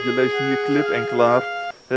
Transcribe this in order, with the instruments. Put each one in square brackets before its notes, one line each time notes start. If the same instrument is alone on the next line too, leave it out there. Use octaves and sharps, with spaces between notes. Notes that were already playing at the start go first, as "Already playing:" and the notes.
Already playing: [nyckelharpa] G#4
[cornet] F#5
F5
F5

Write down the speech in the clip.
je leest hier klip en klaar.